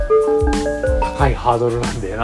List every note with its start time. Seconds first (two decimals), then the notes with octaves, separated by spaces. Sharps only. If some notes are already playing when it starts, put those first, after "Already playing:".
Already playing: D5
0.10 A4
0.27 D4
0.47 D4
0.66 D5
0.83 C5
1.02 A#5